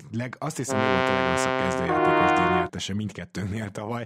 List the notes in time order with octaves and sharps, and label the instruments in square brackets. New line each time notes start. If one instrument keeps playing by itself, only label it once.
[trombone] C3
[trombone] D#3 [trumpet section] D#4 F4 F#4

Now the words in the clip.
leg, azt hiszem ő volt a legrosszabb kezdőjátékos díjnyertese mindkettőnél tavaly.